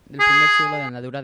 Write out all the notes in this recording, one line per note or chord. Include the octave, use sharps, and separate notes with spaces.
G#4